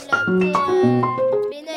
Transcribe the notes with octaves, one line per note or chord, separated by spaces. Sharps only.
F6
F#3
E7
C#6
F#4
B2
C6
C5
G#4